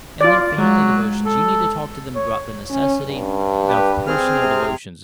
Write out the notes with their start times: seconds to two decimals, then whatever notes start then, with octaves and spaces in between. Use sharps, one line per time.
0.21 F4 D5
0.58 F#3 G#3
1.25 A4
2.15 C#5
2.70 C#4
3.07 G2
3.68 G4 B4
4.07 C4 G#4 F6
4.38 C3